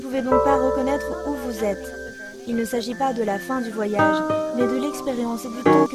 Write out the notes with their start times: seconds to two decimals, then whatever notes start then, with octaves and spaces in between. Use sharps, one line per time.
0.31 C2 A4 C5 D5 B5 E6
3.99 D#4
4.30 D#5
4.60 G4
5.66 D#3 F#3 C#4